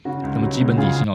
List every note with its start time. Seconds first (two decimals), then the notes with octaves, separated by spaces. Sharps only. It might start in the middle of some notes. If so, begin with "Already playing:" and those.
0.05 C#3 F#4
0.23 C#2
0.42 F#3
0.60 C#2
0.77 C#3 F4 G#4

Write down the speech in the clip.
什么基本底薪啊？